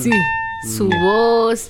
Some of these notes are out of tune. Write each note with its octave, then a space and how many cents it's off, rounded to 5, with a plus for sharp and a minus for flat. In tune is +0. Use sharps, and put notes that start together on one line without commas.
A5 +40
A5 -45